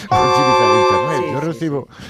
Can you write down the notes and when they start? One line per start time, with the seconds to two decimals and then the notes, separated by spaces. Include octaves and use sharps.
0.11 F#4 C5 A5 D6